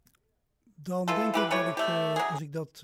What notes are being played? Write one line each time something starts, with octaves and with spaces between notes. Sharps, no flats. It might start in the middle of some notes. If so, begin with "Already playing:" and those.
E3 F4 A4
E3 G4 B4
E3 A3 G4 C#5
A3 G4
F#3 G#4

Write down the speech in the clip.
dan denk ik dat ik, uh, als ik dat.